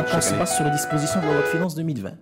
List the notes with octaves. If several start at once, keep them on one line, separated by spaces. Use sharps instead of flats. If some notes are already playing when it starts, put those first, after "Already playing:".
Already playing: B2 B3 B4
E5
E5
F#5
E5
E5
G#4
B4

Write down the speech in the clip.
Eh ben, quand on se passe sur les dispositions de la loi de finances 2020,